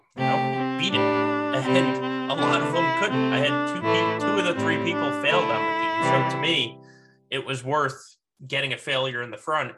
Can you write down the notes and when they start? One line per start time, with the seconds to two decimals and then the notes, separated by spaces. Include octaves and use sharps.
0.17 C3 A3 G4
0.54 C4
0.90 A2 G3 D4
1.63 C3 G3 C4
1.99 C4
2.36 C3 E3 A3 D4
2.73 E4
3.09 C3 A3 C4
3.46 D4
3.82 A2 E3 A3 E4
4.19 D4
4.55 A2 G3 C4
4.92 D4
5.28 D3 A3 E4
6.01 C3 E3 G3